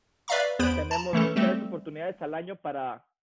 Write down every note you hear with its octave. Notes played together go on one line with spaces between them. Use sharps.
B4 D5 E5 F5 A#5 C#6
E2 B3 C5 B5 D7
A5 A#5
E3 A3 C#4 A4
G3 A3 C4